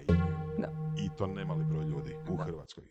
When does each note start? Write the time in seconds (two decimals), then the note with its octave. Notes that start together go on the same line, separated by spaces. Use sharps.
0.09 F2 D#3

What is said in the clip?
imaju. Da i to nemali broj ljudi u Hrvatskoj,